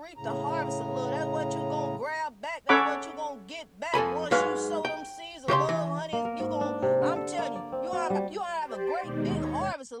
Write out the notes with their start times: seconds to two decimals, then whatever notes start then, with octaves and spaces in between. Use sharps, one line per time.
0.17 A2 C#3 A#5
2.69 C#4 A4 C#5 F#5 B5 D6
3.94 F2 A4 G#5 B5
4.31 G#2 F#3 G#3 B4 F5
4.85 G5
5.48 C#3 G4 D#5 C6
5.69 E3
6.13 A#3
6.25 A#4
6.40 G#2
6.61 D4
6.82 C3
7.02 D3
7.16 A4
7.39 A#3
7.56 D5
7.72 C4
7.93 F#4
8.10 G3
8.60 G4 C5 D5
9.00 D#2 B2 G#3 D#4
9.35 C#5